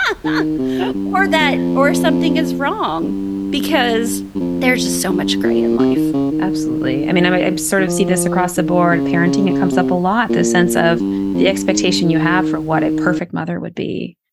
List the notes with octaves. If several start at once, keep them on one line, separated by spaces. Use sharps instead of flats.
D#3
C3
G2
G2
F2
G2
G2
F2
G2
A#2
C3
D#3
C#3
D#3
D#3
F3
D#3
C#3
C#3
C#3
C3
A#2
A#2
G2
F2
G2
G#2
G2
D#3
D#3